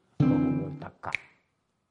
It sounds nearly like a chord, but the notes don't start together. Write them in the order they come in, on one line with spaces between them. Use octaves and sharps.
D3 C4 E3